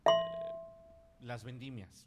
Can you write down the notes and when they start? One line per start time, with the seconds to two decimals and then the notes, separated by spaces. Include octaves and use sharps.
0.06 E5 C6